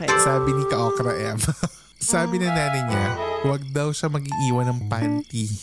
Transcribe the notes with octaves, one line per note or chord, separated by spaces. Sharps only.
G4 A4 C5 D5
A#3
E5 F5 G#5
F2 F3 G4 B4 F#5 F#6
E4 G#4 A4 D#5 E5
A5
G#2
D4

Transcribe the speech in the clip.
Okay. Sabi ni Kaokra M. Sabi na nanay niya, wag daw siya mag-iiwan ng panty